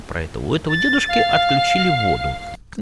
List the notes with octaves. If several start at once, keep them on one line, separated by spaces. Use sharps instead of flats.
A6
F5